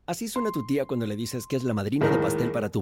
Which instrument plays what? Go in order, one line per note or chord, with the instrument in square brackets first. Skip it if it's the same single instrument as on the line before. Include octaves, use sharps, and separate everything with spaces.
[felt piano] C6
[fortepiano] A#1 D#2 A2 [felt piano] G#3 A#4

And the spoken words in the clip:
Así suena tu tía cuando le dices que es la madrina de pastel para tu